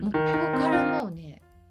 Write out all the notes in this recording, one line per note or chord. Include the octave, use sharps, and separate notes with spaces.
D#3
D#3
C4
F4